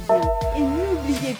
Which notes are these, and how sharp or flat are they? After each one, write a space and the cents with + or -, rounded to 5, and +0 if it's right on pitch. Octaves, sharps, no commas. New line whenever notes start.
A#4 +25 E5 +0 A5 +40